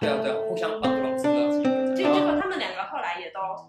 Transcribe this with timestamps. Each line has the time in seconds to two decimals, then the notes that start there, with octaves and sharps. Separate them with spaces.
0.03 A3
0.84 C4
1.24 D4
1.65 C4
2.05 D4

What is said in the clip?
对啊，对啊，互相帮对方制造机会这样。然后结果他们两个后来也都